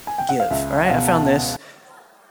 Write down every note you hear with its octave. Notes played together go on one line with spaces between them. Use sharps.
G#5
G5
F#5
F5
C#2 E5
F#5
B2 F5
A5